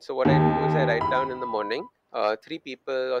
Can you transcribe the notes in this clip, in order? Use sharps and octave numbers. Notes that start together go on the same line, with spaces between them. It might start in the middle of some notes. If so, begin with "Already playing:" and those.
D#2
B5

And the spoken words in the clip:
So what I do is I write down in the morning uh, three people or